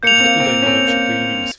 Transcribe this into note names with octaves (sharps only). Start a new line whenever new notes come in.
A#3 G6 C#7 F7
C4
A#3
C4
A#3
C#4
C4
A#3